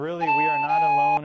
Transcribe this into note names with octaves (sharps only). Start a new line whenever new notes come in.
G#5
A5
G#5